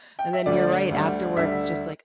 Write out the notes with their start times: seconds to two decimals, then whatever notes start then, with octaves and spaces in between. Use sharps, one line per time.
0.19 G5
0.33 E5
0.46 D2 D3 G3 D5
0.91 D2 D3 G3
1.36 D2 D3 G3 E5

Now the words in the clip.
And then you're right. Afterwards, it's just like,